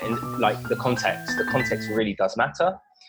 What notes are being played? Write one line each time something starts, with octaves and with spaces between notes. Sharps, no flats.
B2 D6
E6
B2 D6
E6
B2
A2 F6
A2
G6
E3
B3 A6
G6
A2 A6
B6
A2